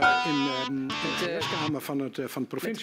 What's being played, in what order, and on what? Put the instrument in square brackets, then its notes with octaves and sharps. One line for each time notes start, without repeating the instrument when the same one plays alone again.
[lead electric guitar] B3 [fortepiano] F#5 F6
[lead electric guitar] A3 D4
A#2 C#3